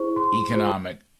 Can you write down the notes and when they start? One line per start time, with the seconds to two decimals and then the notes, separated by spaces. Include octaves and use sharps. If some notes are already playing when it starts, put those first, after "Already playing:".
Already playing: E4 G#4 C5 C#6
0.16 C6
0.54 F4 G#4 C5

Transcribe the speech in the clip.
economic